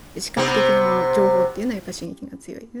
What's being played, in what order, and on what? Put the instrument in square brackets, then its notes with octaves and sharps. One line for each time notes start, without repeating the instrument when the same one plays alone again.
[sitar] C3 B3 C5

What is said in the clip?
視覚的なもの情報っていうのはやっぱ刺激が強い。